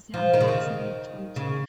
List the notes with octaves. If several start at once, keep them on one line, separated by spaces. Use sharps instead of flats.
F3
D#3
C#3
D#3
C#3